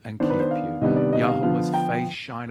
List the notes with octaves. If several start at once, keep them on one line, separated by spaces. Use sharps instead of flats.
D#3 B3 D4 C5
B4
C5
F5
C3 D#3 G3 B3 D4 D#5
D5
D#5
F5
D3 F3 B3 F5
G5